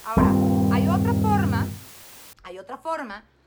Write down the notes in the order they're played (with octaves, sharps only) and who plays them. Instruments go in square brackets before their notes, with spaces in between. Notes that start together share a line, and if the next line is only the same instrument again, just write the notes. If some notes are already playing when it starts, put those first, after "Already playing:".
[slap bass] D#1 G2 C4